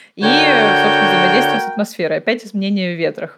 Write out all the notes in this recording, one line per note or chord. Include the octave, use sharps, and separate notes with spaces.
D3 F#4 A#4 C#5 G5 G6